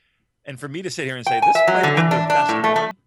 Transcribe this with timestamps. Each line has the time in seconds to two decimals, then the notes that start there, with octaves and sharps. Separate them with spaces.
1.26 G5
1.42 G#5
1.55 E5
1.67 F#3
1.83 D3
1.97 E3
2.11 D4
2.30 D4
2.49 A2
2.64 A3
2.76 A3